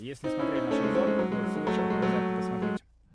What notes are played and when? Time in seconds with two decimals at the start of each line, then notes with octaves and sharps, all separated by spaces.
0.24 C4 D#4
0.39 C#4 E4
0.55 C4 D#4
0.71 A3 C#4
0.83 G#3
0.95 G#3 C4
1.07 G#3
1.19 F#3
1.32 G#3
1.44 F#3
1.55 G#3
1.67 F#3 A3
1.79 F#3
1.90 G#3
2.02 F#3 A3
2.62 G#3